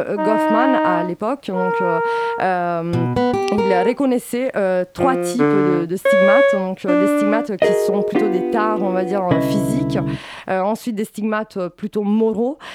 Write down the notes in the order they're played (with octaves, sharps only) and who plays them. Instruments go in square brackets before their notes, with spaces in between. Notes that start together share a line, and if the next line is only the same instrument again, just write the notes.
[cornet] D#4
A#4
[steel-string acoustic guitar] B2
B3
G4
A#4
[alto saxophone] F3
D3
C#5
D4
[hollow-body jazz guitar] F#4 G#4 A#4 D#5
B3 D4 F4 G4
C2 D3 C#4 E4 B4 D#5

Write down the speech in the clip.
Goffman à l'époque, donc il reconnaissait euh, trois types de, stigmates, donc euh, des stigmates qui sont plutôt des tares, on va dire, euh, physiques, ensuite des stigmates plutôt moraux,